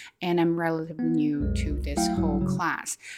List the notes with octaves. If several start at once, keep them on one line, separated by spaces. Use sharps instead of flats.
B3
B1 F2 G#3
G1 C2
F#3 A3 E4 F5 G5
A#1 G2 F#3 G3 E4
C#3 F#3